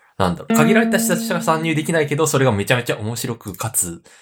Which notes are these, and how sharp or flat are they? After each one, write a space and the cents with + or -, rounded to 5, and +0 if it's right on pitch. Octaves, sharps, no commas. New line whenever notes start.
A#3 -45